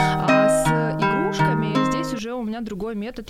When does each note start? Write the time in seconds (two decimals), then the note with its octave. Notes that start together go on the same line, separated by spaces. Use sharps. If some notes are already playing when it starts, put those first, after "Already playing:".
Already playing: D#3 G3 F#5
0.28 C4 D#5
0.65 D#3
1.02 G3
1.39 D#3
1.75 C4